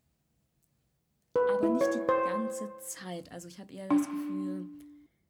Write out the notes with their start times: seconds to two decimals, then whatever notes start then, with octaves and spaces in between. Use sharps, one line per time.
1.36 B4
1.63 E4
1.81 C#5
2.09 C5
3.90 D4